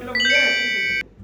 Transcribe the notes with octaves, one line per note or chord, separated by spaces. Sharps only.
G6 B6 C#7 D7 F#7